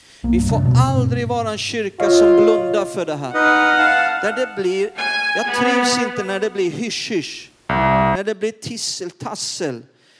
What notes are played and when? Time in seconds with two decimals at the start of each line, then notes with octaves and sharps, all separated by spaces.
0.24 B1 A#3
0.38 G2
0.50 D#1 C3 D4
0.65 B2
0.81 C4
0.94 G#2
2.00 F4 C#5 D#5 F5
3.34 D#4 B4 D#5 F#5 F6
3.78 F5 A5
4.98 G#5
5.49 B3
7.69 C2